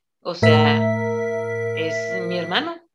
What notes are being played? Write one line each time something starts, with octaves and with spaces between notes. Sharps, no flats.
A2 A#4 E5 B6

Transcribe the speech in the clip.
o sea, es mi hermano,